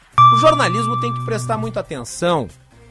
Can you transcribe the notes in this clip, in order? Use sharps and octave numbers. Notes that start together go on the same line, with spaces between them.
B2 D6